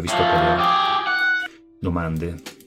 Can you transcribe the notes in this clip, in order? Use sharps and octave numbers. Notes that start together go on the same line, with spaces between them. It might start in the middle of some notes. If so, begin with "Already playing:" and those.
A2 F3
G4 G#4
F#5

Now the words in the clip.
visto accadere. Domande